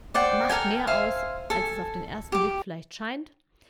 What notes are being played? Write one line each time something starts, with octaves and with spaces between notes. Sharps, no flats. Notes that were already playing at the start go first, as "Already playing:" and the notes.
C5 D5 F#5 G5
A4 A#4 G5 G#5
C5 E5 F5 G#5
A4 G#5
G4 D6